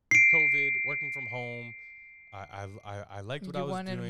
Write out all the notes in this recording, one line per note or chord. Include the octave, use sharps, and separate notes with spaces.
C7 D7